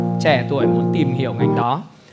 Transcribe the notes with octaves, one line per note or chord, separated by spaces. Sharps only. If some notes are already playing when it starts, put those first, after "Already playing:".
Already playing: A#2 F3
A#2 F3
D#3 G3